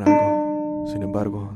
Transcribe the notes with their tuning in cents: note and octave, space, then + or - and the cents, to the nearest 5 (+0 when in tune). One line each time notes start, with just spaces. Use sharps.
D4 +40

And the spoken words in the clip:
algo. Sin embargo,